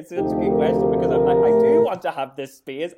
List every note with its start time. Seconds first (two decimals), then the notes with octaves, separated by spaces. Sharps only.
0.16 D2 C3 F3 A3 D#4 G4
0.48 G4 A#4
0.79 G4 A#4
1.11 G4 A#4
1.43 A2 A3